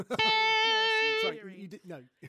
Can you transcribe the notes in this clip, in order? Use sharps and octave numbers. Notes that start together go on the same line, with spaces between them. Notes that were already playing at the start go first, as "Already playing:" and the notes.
A4